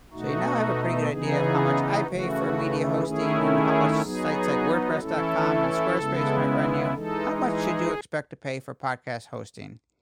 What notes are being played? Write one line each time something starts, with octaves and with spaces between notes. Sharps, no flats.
B2 A3 D#4 F#4
C#3 E3 B3 D#4 G#4
C#3 E3 A3 F#4
D#3 A3 C#4 E4 G#4
G#4
F#3 B3 D#4 G#4
E3 A3 C#4 E4 A4
C#3 G#3 B3 E4
E3 G#3 D#4 A4
G#4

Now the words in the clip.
So you now have a pretty good idea of how much I pay for media hosting and how much sites like WordPress.com and Squarespace might run you. How much should you expect to pay for podcast hosting?